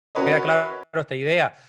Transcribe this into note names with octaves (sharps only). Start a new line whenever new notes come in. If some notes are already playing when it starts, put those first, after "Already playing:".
C#4 F#4 A#4 B4 C#5 D#5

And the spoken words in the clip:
¿Queda claro esta idea?